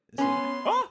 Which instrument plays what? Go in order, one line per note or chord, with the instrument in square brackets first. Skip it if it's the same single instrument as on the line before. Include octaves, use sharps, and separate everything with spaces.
[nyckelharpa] B3 C6 [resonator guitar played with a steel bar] C#4